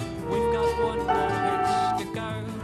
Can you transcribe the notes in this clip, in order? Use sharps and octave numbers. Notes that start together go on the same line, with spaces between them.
A#4
G4 A4 F#5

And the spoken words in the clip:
We've got one more hitch to go.